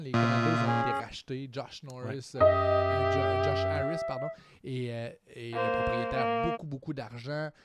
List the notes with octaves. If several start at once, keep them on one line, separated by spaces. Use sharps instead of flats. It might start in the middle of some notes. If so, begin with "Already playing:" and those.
A#2 F4 E5 D#6
C#4 G#4
F#2 G4 D#5 E5
A#3 C5
A#3